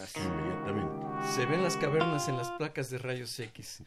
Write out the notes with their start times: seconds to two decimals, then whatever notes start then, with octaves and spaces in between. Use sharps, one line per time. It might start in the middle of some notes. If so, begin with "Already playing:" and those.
0.16 C#2 D#3 F#4 C#5
0.60 G4 G5
1.04 F#4
2.01 F4